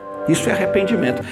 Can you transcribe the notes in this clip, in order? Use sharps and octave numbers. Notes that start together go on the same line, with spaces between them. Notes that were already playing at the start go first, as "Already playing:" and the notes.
Already playing: G2 C5
D3 G3
G2
D3 G3
G2 B4